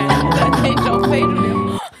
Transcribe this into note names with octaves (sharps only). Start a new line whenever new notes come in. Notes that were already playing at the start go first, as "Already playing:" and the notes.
Already playing: C#3 C#6
D2 B5
E3 B5
D2 C#6
A#2
D6
A#2
C#6
G3 D6
A#2
F#3 D6
G2 D6
C#6